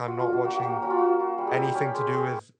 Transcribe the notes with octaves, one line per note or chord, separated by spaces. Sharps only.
F4 F#4
F4
D4
F#4
A#3 F#4
G4
A#3
F#4
C#4 F#4
F4
A#3 F#4
F4
G3
G#4
E4 G4
C#4
G#3
G#3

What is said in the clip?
i'm not watching anything to do with